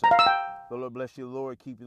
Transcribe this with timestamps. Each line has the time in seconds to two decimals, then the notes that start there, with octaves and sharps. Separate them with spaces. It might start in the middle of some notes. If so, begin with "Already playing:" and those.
0.04 A#5
0.11 F5
0.19 E6
0.26 G5